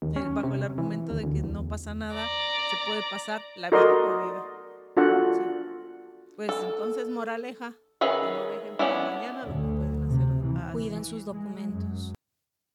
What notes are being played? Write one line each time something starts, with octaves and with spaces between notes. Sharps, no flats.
D#2
C#4
C3
E3
D#2
D2
E2
D5 A#5
F#4 A4 A#4 D5 D#5 C6
D4 F4 F#4 A4 F#5
A4
D#3 C#4 G#4 B4 E5
B3 C#4 D4 E4
D2
C3
E3
G#3
F#2